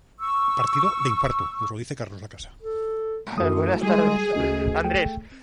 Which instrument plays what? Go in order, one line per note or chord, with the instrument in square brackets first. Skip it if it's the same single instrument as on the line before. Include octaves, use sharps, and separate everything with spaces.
[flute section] C#6 E6
[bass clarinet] A4
[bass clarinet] F#2 [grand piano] A3 E4 F#4 [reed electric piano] D#6
[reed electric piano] G3 [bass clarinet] G#3 [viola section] G#4
[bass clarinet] D2 [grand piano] C#3 A3 F#4 [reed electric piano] D#5
[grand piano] A3 [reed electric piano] G5